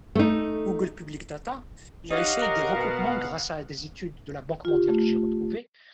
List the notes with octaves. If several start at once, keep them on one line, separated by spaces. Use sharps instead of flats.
A3 D#4
D#4 G4 C#5 D#5 F5 F#5
A#4
B2 B3
F4 G4
A3